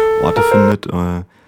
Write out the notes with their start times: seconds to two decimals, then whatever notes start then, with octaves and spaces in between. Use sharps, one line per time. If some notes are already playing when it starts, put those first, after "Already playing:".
Already playing: A4
0.37 A#4
0.51 C5